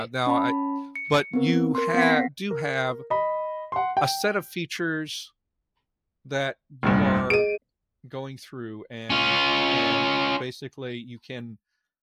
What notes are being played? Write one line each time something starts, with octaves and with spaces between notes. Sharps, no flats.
C#4 A5 B5
C#7
B3 C4 A#4
A#4 C6
B3 C4 F5 F#5 B6
A#6 C7
A#4
D#5 B5
F#5 C6
G5
F1 A#1 G2
G#4 D#5 D7 D#7
C#4 F4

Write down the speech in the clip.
right. Now I, but you have do have a set of features that you are going through, and hmm and basically you can